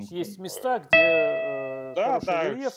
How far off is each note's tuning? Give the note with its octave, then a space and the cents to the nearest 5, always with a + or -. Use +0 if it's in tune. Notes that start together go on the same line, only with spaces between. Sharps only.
E5 -20